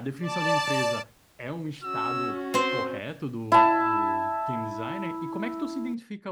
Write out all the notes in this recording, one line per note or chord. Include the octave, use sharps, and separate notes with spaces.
D5 A5
C#4 F#4 E6
C4 C5 C6
E4 A5